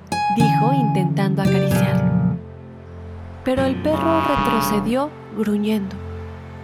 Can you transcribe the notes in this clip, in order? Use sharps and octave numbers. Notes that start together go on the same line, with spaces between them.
G#5
D3 E3 C#4 G#5
C#3 F#3 G4 D5
A#2 F3
F#2 B2 F3
F#2 C#3
E1 G3 D4